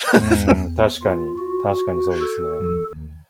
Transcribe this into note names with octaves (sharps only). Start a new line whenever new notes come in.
E2
F4
F#4
A4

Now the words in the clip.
うん、確かに。確かにそうですね。うん